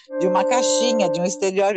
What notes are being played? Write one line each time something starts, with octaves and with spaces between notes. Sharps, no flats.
D4 C5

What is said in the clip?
de uma caixinha, de um exterior,